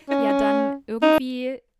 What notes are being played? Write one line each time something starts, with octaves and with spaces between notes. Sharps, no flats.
C#4
D#4